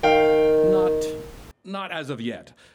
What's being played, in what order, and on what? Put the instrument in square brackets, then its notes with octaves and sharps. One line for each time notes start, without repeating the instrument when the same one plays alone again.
[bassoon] D#3 [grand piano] F5 G5